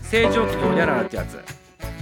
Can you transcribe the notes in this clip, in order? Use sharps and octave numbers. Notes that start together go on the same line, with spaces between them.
G2 B4 D5
F#3 A3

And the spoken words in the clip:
正常期にほにゃららってやつ。